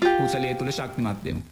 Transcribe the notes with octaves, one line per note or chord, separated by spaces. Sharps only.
F4 G4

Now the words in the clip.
කුසලේ තුළ ශක්තිමත්යමු.